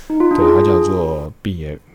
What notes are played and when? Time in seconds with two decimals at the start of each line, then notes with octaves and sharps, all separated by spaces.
0.10 D#4
0.20 F4
0.31 D4
0.42 G#4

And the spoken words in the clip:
对，它叫做 B F